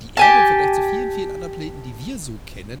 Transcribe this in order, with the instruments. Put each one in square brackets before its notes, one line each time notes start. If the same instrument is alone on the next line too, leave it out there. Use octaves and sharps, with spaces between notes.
[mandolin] G4 G#5 A5